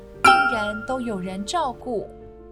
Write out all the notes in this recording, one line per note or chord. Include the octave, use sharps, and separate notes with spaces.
G5 E6 F6 D7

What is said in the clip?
病人都有人照顾，